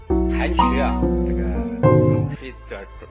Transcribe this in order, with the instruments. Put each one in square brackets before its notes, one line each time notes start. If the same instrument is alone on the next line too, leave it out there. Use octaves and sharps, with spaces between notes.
[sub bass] B1 [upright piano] F#3 [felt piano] E4
[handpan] F#3 B3 [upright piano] A#5 C6 D#6
[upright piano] F3
A#3
[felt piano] D#2 B2 [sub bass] G#2 [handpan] D3 C#4 [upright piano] C5 C6